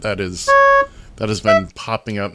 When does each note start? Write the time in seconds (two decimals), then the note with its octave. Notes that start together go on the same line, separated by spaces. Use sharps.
0.48 C#5
1.47 E5